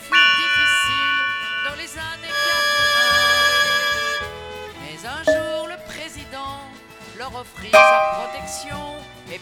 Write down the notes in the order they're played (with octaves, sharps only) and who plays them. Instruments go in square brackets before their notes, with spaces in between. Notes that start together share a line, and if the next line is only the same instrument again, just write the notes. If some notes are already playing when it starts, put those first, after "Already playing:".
[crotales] C#6 F#6 A6 D7 F7 F#7
[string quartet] D5 G#6
[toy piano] D#5
[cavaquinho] D#5 G5 C6 D6